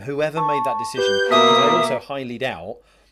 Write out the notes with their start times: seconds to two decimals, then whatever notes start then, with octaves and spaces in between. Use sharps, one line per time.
0.37 A5 C#6
0.98 G4 B4 G6
1.31 B2 A#3 E5 D6 D#6 B6